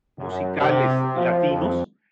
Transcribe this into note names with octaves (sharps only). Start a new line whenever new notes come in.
F#2
C3
F3
F2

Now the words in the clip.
musicales latinos,